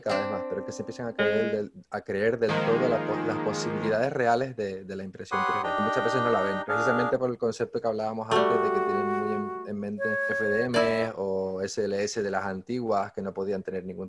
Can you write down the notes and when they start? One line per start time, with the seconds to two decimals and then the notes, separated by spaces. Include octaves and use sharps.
0.09 C4 D4
1.18 G#3
2.49 D#3 F3 G#3 A#3
5.32 G4 B4 C#5 F#5 C6 D#6
5.64 D4 D#4 G4 G5 A#5
6.69 D4 G#4 A#4 F5
8.31 G3 A3 F#4
9.98 C#5
10.74 E4 D5 E5